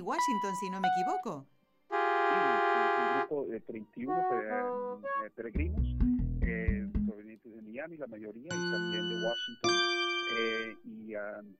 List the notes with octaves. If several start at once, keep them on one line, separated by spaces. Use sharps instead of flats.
B5
F#5
F4 G4 G#4
F#4
B3
C#5
D#2
B1
B3
E1
F3
G3
G#3
F3 F#6
F4 D6 G6